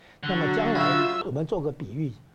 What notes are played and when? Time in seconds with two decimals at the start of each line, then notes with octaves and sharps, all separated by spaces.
0.23 D3 F#3 F#4
0.75 C#3 F4 E5 E6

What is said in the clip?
那么将来我们做个比喻